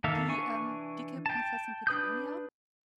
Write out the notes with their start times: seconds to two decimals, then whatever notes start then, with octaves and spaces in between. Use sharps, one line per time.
0.04 D#3 A#3 A4 E5 F5
0.28 E3 D4 G#5 C#6
1.26 G5 A5
1.87 D4 B4 D#6 G6